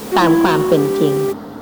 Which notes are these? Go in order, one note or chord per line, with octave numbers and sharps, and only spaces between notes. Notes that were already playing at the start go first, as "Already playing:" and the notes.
F#4
E4
F#4
G4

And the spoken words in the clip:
ตามความเป็นจริง